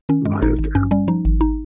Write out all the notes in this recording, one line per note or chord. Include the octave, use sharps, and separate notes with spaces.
D#3 C#4
G#3
G#1 D#4
G#1
G2 C#4
G3 C#4
F3 D#4
G#1
D#4